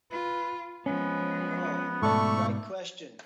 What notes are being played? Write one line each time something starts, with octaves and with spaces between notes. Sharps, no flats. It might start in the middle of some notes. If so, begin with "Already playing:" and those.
F4 B4
F3 G#3 B3 C#4
G#2 B2 A3 A4 D5 C#6